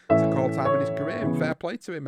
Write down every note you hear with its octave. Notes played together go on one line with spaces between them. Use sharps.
A2 E3 A3 C#4 E5
C#5
C#3 E3 B3